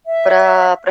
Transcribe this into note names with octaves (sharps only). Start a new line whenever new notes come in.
E5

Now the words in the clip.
para a